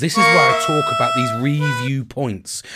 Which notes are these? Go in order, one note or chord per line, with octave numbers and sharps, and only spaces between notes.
A#3 C#6
E5
B4